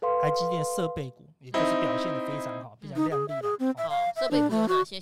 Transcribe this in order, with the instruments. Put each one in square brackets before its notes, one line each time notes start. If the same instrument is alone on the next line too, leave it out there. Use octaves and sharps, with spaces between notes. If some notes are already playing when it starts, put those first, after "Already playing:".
[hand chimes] A4 B4 F5 C6
[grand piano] C4 D#4 E4
[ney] D#4
G#4
E5
G#4
C4
E5
F5
E5
D4
A3
F#4